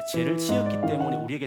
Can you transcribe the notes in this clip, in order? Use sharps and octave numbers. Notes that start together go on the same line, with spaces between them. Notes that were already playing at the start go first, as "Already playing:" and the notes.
Already playing: E5
E3
G#2 D#5
D5
D#3 F5
F#5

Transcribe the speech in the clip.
죄를 지었기 때문에 우리에게